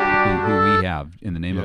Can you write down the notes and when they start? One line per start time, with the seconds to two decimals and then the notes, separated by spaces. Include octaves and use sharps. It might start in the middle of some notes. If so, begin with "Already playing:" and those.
Already playing: G3 D4 F#4 G4
0.44 A4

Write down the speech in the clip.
who who we have in the name Yeah.